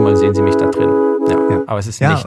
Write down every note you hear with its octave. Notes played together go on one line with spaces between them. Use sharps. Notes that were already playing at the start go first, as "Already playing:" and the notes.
Already playing: C#4 E4 G#4 B4
C#4 E4 G#4 B4
C#4 E4 G#4 B4
C#4 E4 G#4 B4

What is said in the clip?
mal sehen sie mich da drin. Ja, ja. aber es ist ja, nicht.